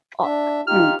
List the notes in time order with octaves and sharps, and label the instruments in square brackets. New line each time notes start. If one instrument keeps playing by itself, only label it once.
[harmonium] D4 E5
[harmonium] D#4 F4 G4 [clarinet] F6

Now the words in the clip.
あ、うん。